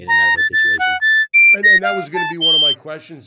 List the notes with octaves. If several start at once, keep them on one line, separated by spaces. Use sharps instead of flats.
A#5
A6
A6
F#5
A6
D7
A#6
F5
A5
G7